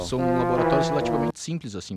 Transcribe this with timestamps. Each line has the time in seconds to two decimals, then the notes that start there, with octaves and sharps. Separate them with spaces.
0.18 F3
0.57 E3
0.99 A#2